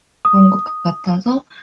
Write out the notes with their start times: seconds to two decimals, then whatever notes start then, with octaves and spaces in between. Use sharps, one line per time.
0.25 D#6